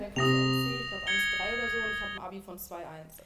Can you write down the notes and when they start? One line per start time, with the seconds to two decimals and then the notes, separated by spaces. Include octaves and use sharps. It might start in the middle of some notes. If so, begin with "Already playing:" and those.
0.16 C3 D#6 A#6 F7
1.07 G#6 C#7 G7